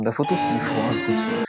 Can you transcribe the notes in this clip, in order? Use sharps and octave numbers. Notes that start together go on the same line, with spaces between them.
D3 G#5
D#2 C#4
F4
A3
G#3 A#3